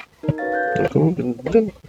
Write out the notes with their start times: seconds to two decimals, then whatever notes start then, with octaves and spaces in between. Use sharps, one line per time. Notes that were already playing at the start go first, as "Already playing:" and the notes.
0.23 D#4 A#4
0.38 C#4 F#4 B4 C#5 F5 A6
0.52 F5 F#6 G6
0.68 A4